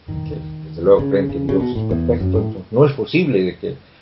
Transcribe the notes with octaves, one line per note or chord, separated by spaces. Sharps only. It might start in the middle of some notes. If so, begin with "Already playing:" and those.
D#3
C#3
C#3
C#3
B2
A2
E2
F#2
A2